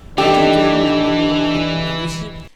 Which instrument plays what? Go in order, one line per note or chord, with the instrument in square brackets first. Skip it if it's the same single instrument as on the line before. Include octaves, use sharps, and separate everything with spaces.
[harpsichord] D#3 A4 [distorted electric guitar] E3 [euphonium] D4 [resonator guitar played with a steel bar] G4